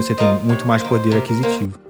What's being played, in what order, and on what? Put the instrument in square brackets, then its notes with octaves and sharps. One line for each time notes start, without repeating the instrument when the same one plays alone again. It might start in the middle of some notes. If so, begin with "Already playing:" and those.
Already playing: [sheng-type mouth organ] C5
[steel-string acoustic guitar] C4 F4 A#4 D#5
[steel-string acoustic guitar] C3 [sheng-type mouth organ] C#5
[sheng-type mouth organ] C5
[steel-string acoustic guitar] D#3 A#3
[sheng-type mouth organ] C5
[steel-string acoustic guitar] C3 [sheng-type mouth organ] A#4
[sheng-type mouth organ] A#4
[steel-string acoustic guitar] D#3 A#3 [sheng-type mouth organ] C5